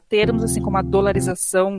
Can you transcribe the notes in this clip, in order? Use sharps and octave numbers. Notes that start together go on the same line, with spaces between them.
D2 C3 F3
C3 F3